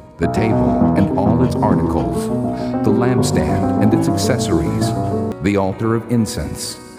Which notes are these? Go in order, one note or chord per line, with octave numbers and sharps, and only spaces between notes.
B1
F#3
B2
B1
E2
D#3
C3
E2
F#1
C3
E2
E3
B1
A3
B2
B1
B2
C4
G3
F#4
G1
F#3
G2
C4
A1
E3
G2
A3
B1
E3
A2
B1
G2
A3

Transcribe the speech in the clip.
the table and all its articles, the lampstand and its accessories, the altar of incense,